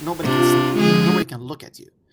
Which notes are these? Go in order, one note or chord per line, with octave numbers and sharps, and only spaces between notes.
C3 D4 F4
D3 F3 G#3 G#4